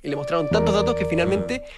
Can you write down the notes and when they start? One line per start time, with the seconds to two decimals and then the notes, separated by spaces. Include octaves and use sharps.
0.12 D5
0.51 E2 A#4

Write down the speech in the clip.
Y le mostraron tantos datos que finalmente ah.